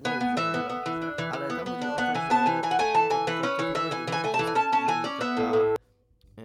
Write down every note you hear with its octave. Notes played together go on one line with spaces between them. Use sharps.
B3 G#5
B3
E3 E5
B3
B3
E3
D4
E3
E3
B3
B3
D4
B3 F#5
E3 G#5
B3 A5
E3 G#5
E3 G#5
F#5
A3 G#5
E3 A5
E3 G#5
E3 B4
C#4 B4
E3 C#5
E3 E5
E3 G#5
E3 G#5
A3 G#5
A5
E3
G#5
C#4 A5
C#4 A5
E3 G#5
C#4 D5
B3 E5
A2
A2